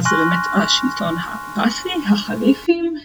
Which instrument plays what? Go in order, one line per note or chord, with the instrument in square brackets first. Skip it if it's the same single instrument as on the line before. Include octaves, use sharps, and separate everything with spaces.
[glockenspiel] G#5 C6 C#6 F6 F#6 A#6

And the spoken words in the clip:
זה באמת השלטון הבאסי, החליפים,